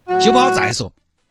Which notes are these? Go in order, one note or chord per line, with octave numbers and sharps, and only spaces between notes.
A2 F#3 F#4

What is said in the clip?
修不好再说。